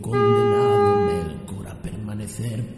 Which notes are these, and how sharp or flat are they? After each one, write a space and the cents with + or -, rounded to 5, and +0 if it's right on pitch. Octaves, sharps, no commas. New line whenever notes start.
G#4 -35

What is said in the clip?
condenado Melkor a permanecer